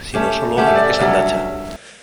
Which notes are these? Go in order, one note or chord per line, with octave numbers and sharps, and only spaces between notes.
A3 C#4 G4
A3 C#4 G4 F#5
E5
D5
E5
D5
G2 F#3 C#4 E5